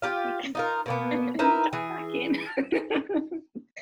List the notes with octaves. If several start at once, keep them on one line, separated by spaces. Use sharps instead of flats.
F4 G4 F5
D#4 F4 A#4
B2 A#3 B3
D#4 E4 A#4 B4
E3 G#4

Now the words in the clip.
We can we can jump back in.